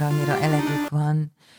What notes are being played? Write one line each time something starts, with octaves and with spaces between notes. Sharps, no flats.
F4
F4
G4
F4
D4
D#4
D4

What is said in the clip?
annyira elegük van,